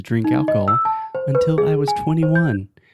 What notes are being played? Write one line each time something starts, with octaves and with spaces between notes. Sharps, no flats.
D#4
D#5
E6
A5
C5
B4
G#4
G#5
C5
G6